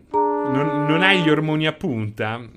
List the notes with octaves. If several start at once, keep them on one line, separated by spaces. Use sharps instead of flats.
D4 G#4 A#5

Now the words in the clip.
non, non, hai gli ormoni a punta.